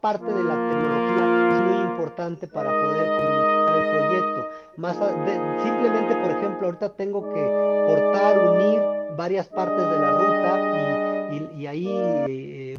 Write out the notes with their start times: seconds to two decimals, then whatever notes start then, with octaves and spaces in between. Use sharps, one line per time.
0.20 F3 A#3 F4
2.53 G#3 D#4 A#4 D#5
4.86 F3 A#3 D#4 G#4
7.19 G#3 D#4 G#4 D5
9.51 G3 D4 G#4 D#5
11.84 A#3 D#4 A#4 D5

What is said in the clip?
parte de la tecnología es muy importante para poder comunicar el proyecto. Más simplemente, por ejemplo, ahorita tengo que cortar, unir varias partes de la ruta y, y, ahí